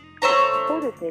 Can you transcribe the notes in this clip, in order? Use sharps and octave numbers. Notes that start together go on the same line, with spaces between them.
A3 C5 C#5 A#5